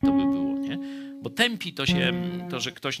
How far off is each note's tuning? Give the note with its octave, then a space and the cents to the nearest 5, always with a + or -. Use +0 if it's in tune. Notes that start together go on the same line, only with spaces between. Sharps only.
C#4 -5
F3 +25